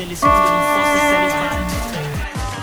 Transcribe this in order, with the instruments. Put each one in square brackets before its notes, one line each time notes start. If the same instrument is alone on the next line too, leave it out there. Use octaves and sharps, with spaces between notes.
[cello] D4 [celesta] E5 C#6 D6